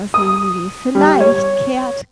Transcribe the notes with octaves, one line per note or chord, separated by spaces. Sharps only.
D#6
G3
C#5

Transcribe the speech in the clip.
aus Ninive, vielleicht kehrt